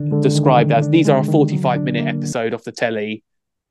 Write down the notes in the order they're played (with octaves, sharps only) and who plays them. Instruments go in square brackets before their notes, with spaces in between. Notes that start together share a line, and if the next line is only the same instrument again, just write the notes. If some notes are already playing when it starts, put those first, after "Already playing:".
Already playing: [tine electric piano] D3 [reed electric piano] D#3 D4
[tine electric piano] D3 [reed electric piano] G#3
[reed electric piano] D#3
D#3
D4
G#3
D#3
F#3
D4
A#3